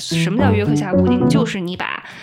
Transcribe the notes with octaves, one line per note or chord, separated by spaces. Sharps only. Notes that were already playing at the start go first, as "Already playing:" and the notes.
E3
G2
D3
F#2 C#4
B3
C#3 E3 B3
A3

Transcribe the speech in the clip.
什么叫约克夏布丁？就是你把